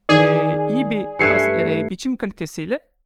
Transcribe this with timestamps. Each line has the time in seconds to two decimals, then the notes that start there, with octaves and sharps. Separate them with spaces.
0.09 D#3 G#4 D5
1.19 G2 A3 B4 G#6 C7 C#7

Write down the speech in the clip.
e, iyi bir has, e, biçim kalitesiyle